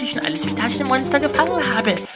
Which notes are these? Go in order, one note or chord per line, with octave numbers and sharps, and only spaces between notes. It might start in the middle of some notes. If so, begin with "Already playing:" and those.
Already playing: D4
D#3
G2
G3
G2 F4
G#4
G3 C5
B4
G2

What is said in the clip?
ich schon alles für Taschenmonster gefangen habe.